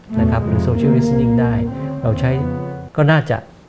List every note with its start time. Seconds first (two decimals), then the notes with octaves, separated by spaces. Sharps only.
0.11 E2 B2 A3
0.43 F2 C3 G#3
0.75 D2 C3 A#3
1.07 C2 A#2
1.39 C2 A#2
1.71 D2 C#3 C4
2.02 D#2 C#3 C4
2.35 F2 C#3 B3